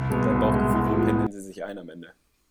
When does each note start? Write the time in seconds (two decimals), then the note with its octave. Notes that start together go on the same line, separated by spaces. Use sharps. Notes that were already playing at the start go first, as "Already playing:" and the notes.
Already playing: C2
0.10 B2 G#3 B3
0.31 C2
0.52 B2 G#3 B3
0.73 A2
0.94 F3 G#3 B3